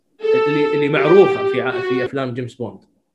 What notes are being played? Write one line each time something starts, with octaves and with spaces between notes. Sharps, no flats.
A4
G4
F#4